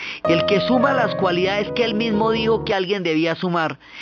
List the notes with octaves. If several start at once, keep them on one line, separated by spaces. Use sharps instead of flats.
F2 D#5
F2
C3 D5
C#5
C5
D#3 C#5
C#2 D#5
C#2
C#3 B4
E3
D2 A#4
D2